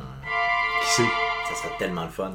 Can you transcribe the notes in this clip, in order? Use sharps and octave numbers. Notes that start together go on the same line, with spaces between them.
A4 F5 B5 C6 D6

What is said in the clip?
Qui sait? Ça serait tellement le fun.